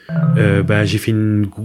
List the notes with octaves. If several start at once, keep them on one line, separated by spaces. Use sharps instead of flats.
E3
D3
C3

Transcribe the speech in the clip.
euh, bah, j'ai fait une